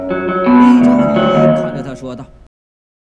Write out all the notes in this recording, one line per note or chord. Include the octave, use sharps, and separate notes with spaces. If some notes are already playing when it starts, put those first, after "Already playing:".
Already playing: F#2
F#3
F#3
B2
B1
D2
D2
F#3
D#2